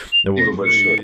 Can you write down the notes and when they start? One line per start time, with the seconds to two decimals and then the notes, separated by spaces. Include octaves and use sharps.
0.13 F7
0.39 A#6
0.66 C#7